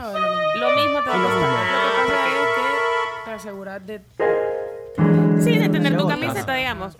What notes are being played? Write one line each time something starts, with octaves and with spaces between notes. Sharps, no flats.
D#5
D5
A4 A#4 E5 B5 C#6
G#4 A#4 C5 D#5 F5 G#5
D3 E3 F#3 G#3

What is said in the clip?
No, es lo mismo. Lo mismo te va a Es lo costar. mismo. Lo que Ah, pasa porque- es que te aseguras de, de tener Sí, de tener tu camiseta, digamos.